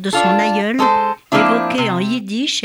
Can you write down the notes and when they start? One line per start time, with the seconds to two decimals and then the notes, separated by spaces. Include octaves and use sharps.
0.13 D4 F4 A4
0.79 G#3 A4 B4 C5
1.32 F3 F#3 A#3 C4 D4 E4
1.78 C3